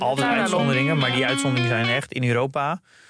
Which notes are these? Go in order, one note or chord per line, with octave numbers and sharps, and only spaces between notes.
C#4
A#3
G#3
A#3
C#4
A#3
C4
C#4
F4
F#4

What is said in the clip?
Altijd uitzonderingen, maar die uitzonderingen zijn echt in Europa